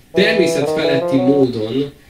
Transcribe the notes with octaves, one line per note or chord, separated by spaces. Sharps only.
E3
D3
D#3
D#3
E3
F3
F#3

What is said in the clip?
természetfeletti módon